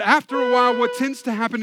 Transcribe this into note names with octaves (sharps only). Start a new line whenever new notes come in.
B4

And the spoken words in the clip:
after a while, what tends to happen